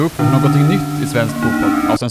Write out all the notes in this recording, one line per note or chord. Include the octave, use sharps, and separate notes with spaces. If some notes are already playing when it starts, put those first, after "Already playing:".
D3 D4
C#4
A#3
D#4
D4
C#4
C4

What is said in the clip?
upp för någonting nytt i svensk fotboll. Ja, sen